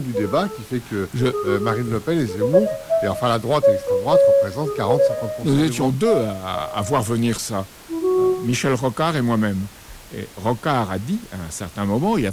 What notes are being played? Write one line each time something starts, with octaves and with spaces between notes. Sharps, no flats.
B4
A4
A4
G#4
F#4
G#4
A4
B4
C#5
D#5
E5
D#5
C#5
B4
C#5
G#4
A4
B4
C#5
D#5
E5
D#5
E4
F#4